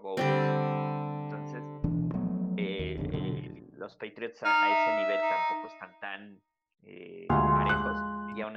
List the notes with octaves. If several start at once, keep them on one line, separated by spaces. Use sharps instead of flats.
D3 G3 C4
D2 B2 E3 D4
F3 F#3 A3 B3
D#2
G1 F2 D3
B2 D3 F#3
D#4 F6
E5
D#4
D2 G#3 F4
F#6